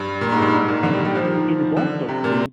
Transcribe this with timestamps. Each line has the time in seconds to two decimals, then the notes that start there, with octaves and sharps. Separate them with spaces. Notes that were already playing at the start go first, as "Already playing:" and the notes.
Already playing: G2
0.21 A#2
0.32 G#2
0.42 G2
0.53 G#2
0.68 A#2
0.83 D3
0.93 G3
1.05 G3
1.15 F3
1.25 D#3
1.77 D3
2.09 C3
2.24 A#2